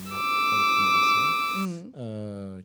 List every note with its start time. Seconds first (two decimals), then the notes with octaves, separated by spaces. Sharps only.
0.12 D6 E6